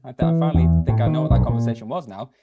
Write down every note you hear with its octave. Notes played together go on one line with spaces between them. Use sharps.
E3
E2
A2
D#3
B1 G2
A#2